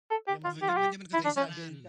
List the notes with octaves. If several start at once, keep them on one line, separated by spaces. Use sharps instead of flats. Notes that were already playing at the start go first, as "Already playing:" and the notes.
A4
G4
F4
G4
F4
G4
E4
D4
C#4